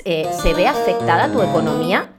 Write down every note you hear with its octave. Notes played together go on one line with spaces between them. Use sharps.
F3
D4
D#4
A#3
A#2
G#2
C#3
A2
B3
D#6